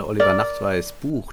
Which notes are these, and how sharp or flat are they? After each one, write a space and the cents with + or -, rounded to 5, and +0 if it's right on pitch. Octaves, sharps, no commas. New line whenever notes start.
A#4 +0 D5 -10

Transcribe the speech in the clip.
Oliver Nachtweis Buch